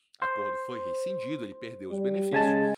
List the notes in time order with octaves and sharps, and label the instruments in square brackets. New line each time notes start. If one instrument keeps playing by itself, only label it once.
[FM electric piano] C5
[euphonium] G3
[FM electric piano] C#3 G#5 A5 [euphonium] G#3